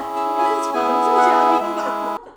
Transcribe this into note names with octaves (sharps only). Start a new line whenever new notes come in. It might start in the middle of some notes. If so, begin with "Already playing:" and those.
Already playing: C#4 E4 G#4
E6
G#5
B5
B3 E4 G#4 G#5
F#5
G#3 E4 G#4 E5